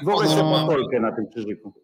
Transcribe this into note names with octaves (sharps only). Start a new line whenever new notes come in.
D#3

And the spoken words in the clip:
Sobie patolkę na tym krzyżyku.